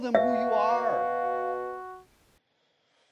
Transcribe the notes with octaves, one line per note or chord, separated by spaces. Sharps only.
B2 F#4 E5 F5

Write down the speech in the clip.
them who you are.